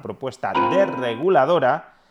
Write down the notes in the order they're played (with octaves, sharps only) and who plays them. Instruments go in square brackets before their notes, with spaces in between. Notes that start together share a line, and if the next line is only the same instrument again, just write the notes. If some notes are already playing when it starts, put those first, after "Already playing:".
[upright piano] C4 F4 D#7 [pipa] A#4 B4